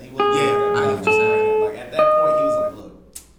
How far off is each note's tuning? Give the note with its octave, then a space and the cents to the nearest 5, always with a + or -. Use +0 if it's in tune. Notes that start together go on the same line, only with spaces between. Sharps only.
G#4 -20
A4 -30
D#5 -20